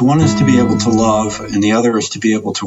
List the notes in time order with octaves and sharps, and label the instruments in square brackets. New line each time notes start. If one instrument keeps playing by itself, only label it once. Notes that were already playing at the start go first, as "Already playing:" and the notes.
[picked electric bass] G#2 [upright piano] E4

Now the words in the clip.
One is to be able to love, and the other is to be able to